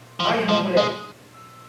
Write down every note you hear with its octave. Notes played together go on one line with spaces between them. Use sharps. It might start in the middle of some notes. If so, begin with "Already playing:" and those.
F3
F3
G#3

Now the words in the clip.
Mais uma mulher.